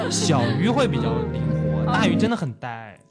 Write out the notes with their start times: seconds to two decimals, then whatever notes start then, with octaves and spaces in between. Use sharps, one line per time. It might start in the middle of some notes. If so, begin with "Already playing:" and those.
Already playing: G#2 F3 C4 F4 G4
0.10 G#4
0.43 D#2 C#3 F3 A#4
1.10 D#2 D#3 G3 C5
1.76 G#2 F3 A#3 C#4 F4 D#5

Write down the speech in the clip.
小鱼会比较灵活，大鱼真的很呆。